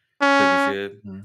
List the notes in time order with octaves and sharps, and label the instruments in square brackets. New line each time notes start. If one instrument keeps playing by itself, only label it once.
[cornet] C#4